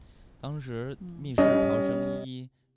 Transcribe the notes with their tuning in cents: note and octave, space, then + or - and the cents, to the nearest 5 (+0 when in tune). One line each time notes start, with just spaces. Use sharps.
G3 +0 C#4 +20 D#5 +0